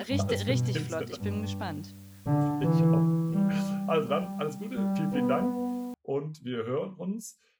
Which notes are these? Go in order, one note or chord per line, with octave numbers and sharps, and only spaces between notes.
G2
B2
G2
D3
E3
G3
G3
G3
B3